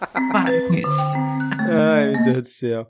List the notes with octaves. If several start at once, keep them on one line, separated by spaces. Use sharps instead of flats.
C4
B4
D3
G5
C4
F#6
A3
D#5
A#3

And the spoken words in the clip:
Pare com isso. Ai, meu Deus do céu.